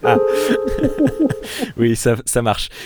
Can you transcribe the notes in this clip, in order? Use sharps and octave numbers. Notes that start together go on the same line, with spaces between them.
G#4 A4 C5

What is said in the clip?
oui, ça, ça marche.